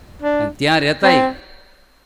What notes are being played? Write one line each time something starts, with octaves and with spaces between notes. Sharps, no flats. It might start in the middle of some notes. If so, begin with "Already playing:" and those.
D4
C4